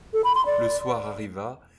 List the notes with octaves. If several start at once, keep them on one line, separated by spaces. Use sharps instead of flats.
A4
B5
C6
D5